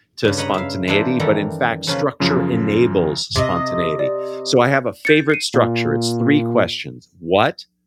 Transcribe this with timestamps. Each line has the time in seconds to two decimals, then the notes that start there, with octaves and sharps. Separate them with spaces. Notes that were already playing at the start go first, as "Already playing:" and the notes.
0.25 G2 C#3
0.37 B4 C#5 D#5 A#5 B5
0.54 E5 F5
0.88 E3 G#3 A#3 D4 E4 C5
1.19 F#2 D#3 E3 G3 A4 A#5
1.87 C#3 F3 A#3 C#4 B4
2.20 F#2 C#3 F3
3.36 C3 D#5
3.99 D5
5.05 G6 A6 C#7
5.30 C7 C#7 D#7
5.54 A#2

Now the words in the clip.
to spontaneity, but in fact, structure enables spontaneity. So I have a favorite structure. It's three questions What?